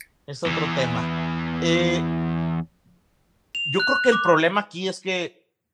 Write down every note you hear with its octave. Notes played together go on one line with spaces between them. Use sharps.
E2 E3
F7
F#6
D6